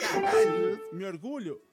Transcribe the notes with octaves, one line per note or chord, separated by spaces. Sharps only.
G4
G5
A4